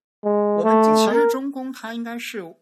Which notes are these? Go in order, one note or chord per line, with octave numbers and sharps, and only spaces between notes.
G#3
A3
A#4